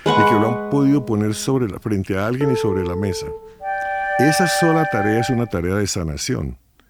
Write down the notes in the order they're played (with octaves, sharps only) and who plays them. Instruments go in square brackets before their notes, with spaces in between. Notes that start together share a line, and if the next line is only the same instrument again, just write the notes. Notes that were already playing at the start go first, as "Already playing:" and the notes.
[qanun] G#3 B4 F#5 C#6
[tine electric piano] A4
[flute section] D5 G5